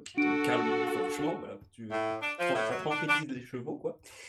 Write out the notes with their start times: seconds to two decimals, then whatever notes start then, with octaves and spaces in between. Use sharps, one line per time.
0.17 D4 F#4 A4 D7
1.91 A2
2.21 D4
2.39 F3
2.55 A2
2.71 F#3
2.90 D4
3.08 D4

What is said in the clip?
qui te calment vachement, voilà, tu ça tranquillise les chevaux, quoi.